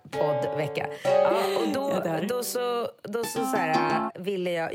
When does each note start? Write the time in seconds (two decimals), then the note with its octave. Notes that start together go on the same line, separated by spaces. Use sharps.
0.13 D3 C#4
1.05 G3 F#4 G#4 C#5 D#5 G5
3.23 A5
3.36 C4
3.55 A4
3.73 C#4 F4 A4 G5
3.90 A3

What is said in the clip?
poddvecka. Ja, och då, då så, då så, så här, äh, ville jag...